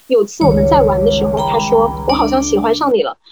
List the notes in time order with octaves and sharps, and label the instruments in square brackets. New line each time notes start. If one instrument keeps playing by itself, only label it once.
[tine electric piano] G1 D#3 G3 [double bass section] C#2 [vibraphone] C#5
[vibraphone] G5 A#5 B5
D4 D5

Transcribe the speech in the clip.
有次我们在玩的时候，他说我好像喜欢上你了。